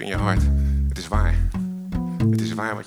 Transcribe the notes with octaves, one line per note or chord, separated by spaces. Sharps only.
G#2 F#3
C#2
E1
F#3
F3 B3
A2